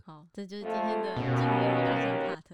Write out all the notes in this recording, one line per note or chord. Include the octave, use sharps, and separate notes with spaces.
F2 F3 A3
D#2 B2 C#4